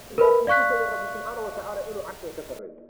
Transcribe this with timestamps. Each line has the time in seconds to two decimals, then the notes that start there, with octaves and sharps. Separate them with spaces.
0.18 A#4 B4 B5
0.47 D5 F5 C#6 F#6 B6